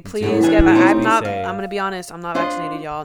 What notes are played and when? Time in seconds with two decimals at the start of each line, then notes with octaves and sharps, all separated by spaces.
0.22 A2 C#3 F#3 G#3
0.42 E3 G3 D4 G#5
0.75 C4 D#4 G4 C#5
1.25 F5
2.35 D4 F4 C5 D5 D#5